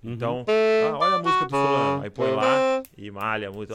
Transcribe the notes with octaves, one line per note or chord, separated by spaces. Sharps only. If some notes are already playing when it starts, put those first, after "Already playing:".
A3
D5
F#4
C#3
C3
C4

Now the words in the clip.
Uhum. Então, ah, olha a música do fulano. Aí põe lá e malha muito.